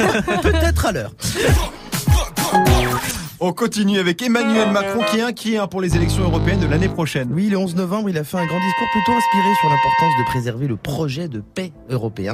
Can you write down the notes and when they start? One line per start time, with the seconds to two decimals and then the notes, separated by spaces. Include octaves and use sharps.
0.45 D#2
2.52 F#3 G#4 G#5
2.65 B2 G#3 B3 C4
4.39 C#4
4.54 D2 G#2 C4 D#5 E5
4.80 G3
5.00 E3 C5 D#5
5.92 G#1
8.37 C5 A#5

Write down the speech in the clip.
peut-être à l'heure. On continue avec Emmanuel Macron qui est inquiet hein, pour les élections européennes de l'année prochaine. Oui, le 11 novembre, il a fait un grand discours plutôt inspiré sur l'importance de préserver le projet de paix européen.